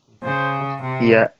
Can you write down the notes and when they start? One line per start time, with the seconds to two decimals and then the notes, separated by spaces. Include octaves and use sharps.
0.23 C#3 C5
0.81 C3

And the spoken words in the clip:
Gitu. Terus? Iya